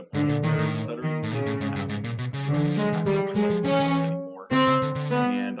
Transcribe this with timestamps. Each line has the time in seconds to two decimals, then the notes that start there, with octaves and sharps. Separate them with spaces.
0.14 G#2 D3
0.29 A#2
0.43 A#2 D#3
0.58 A2
1.03 D#3
1.23 A2
1.31 A#2 C#3
1.46 A2
1.61 G#2
1.76 G2
1.89 G#2
2.04 A#2
2.18 B2
2.34 C#3
2.48 D3
2.54 E3
2.66 F3
2.77 F#3 G#3
2.92 E3
3.06 D#3 G3
3.35 F#3 G#3
3.50 F3
3.65 F3 C#4
3.72 E3
3.80 D#3
3.87 E3
4.52 D3 C4
4.68 C#3
4.82 D3
4.96 D3
5.10 B3